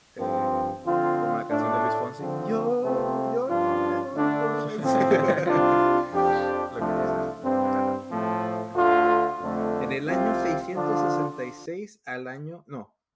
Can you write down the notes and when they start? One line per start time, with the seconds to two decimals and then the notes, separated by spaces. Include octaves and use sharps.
0.19 G2 F3 C4
0.85 D3 F3 C4 F4
1.51 A2 A3 D4
2.17 D3 F3 C4
2.83 C3 A3 C4 F4
3.49 G2 F3 D4 F4
4.14 D3 A3 D4
4.81 A2 F3 C4
5.46 C2 C3 G3 D4 F4
6.12 F2 F3 D4 G4
6.78 C2 C3 F3 A3 D4
7.44 G2 G3 C4
8.10 A2 F3 A3
8.75 D2 D3 A3 F4
9.41 F2 D3 A3
10.07 C2 C3 F3 C4 F4
10.74 D3 F3 D4 F4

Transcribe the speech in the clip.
eh, como la canción de Luis Fonsi. Yo, yo no me doy por vencido. Lo querían a- agarrar. Ah, A ver, Correcto. En el año 666 al año, no,